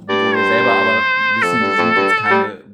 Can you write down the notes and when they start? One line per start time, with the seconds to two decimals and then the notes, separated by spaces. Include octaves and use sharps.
0.09 G2 D5
0.35 C5
1.42 F2 A4
1.60 G2
1.78 F2
1.96 G2
2.30 G3